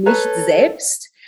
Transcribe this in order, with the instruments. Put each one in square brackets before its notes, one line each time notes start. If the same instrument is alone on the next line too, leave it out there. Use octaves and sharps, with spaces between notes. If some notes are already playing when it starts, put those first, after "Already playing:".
[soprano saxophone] A4 [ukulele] B4 C#5 A#5